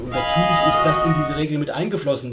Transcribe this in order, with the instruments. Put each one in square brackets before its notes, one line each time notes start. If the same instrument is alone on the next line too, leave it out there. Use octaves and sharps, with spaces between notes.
[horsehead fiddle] D#5 [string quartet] F5 G#5 B5
[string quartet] F#4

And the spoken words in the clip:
Und natürlich ist das in diese Regeln mit eingeflossen.